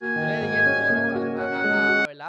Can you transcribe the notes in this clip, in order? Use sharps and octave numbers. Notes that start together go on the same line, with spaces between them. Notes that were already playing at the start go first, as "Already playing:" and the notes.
Already playing: A#3 F#4 G#5
D#3
G#2
C#4
A#3
F#4
C#4 F#5
G#3
F#4